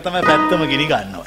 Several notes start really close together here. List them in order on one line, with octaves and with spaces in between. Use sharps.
D#5 B4 D#4